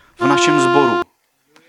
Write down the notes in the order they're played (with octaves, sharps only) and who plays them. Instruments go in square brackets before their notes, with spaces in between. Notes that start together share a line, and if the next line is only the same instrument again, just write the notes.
[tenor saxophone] F4